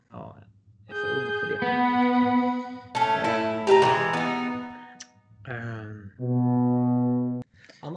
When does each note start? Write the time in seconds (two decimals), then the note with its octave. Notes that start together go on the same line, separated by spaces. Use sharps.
0.91 G#4 G6
1.62 B3 F#5 B5
2.95 A3 C#4
3.24 E4
3.67 G4 B4 E5 A#5
3.82 D3 E3 G#3
4.13 B3 D#4
6.20 B2